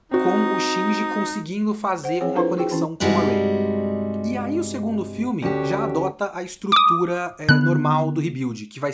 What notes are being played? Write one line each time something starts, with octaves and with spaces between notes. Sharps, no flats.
C4 D#4 F#4
C5 F#5
F3 C4 G#4 C#5 F#5
D4 E4 F4 A4 B4 C5
E4 F#4 G#4 G5
E3 C#4 E4
G2 C3 G3 G#3 D#4 F#4
D2 C#4 F#4 G4
D6 D#6
D3 B3 F#6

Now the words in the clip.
com o Shinji conseguindo fazer uma conexão com a Rei. E aí o segundo filme já adota a estrutura é, normal do rebuild, que vai